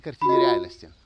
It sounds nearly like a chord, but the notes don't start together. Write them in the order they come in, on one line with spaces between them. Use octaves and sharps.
B5 F#4 D#5 F4